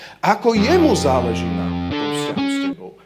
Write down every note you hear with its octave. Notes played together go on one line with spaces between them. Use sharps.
F2
D3 A4
C#4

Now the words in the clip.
Ako jemu záleží na tom vzťahu s tebou.